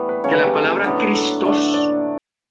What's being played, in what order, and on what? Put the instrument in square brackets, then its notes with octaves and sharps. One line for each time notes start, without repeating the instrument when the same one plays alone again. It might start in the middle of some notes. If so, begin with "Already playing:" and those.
Already playing: [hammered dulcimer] E3 G3 A3 B3
[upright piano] B4
[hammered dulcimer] C#3 F#3 C#4 [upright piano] C#5
[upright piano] B4
G4
A4
[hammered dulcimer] A2 F#3 B3 D4
[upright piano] A4
[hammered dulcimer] D3 A3 D4
[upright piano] D5